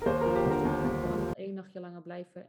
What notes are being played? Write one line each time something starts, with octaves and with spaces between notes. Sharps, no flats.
A#4
D#2 C5
F3 A#4
G4
D3 A#4
D#2
D#2
F3